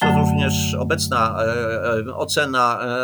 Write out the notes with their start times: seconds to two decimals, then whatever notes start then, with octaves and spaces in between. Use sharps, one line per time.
0.01 F#2 D3 F#3 A3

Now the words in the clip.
To również obecna e, e, ocena